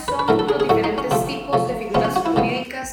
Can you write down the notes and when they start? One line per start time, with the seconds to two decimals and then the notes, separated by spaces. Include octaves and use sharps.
0.08 B4
0.19 B4
0.28 A2 F#3 A3 A#4
0.39 A4
0.49 G#4
0.60 G#4
0.69 A2 F#3 A3 F#4
0.84 D#4
0.98 C#4
1.11 C3 F3 A3 C4
1.53 C3 F3 A3
1.95 C3 F3 G#3 B3 C#4
2.05 C#4
2.16 F#4
2.26 E4
2.36 C3 F3 G#3 B3